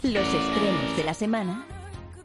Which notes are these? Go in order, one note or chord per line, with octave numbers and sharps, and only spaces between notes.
A1 A#4 D5 F#5
G#4 A#4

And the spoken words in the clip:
Los estrenos de la semana